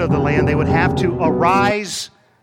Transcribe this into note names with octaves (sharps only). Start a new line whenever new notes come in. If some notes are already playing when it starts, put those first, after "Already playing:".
Already playing: F1
D#2 C#3
F1
D#2 C#3
B2
F#3 B3
B2